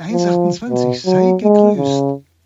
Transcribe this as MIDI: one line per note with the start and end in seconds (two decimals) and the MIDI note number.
0.12 0.51 53
0.69 0.93 47
1.06 1.36 54
1.43 1.70 56
1.77 2.13 49